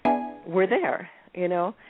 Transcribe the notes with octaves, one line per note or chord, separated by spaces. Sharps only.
B3 D4 E4 G#4 G#5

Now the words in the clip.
we're there you know